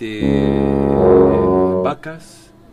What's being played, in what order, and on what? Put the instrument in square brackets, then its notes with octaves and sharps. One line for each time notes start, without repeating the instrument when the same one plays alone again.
[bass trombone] C#2
[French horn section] F#2